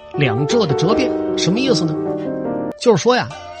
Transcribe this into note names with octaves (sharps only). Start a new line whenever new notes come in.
F#4
G4
A4
G2 G4 A#4
F#4 A4
G2 D#4 G4
F#3
D#3
G4
G3 D4 F#4
C4 D#4
A#2 A#3 D4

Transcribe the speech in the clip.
两浙的折变。什么意思呢？就是说呀，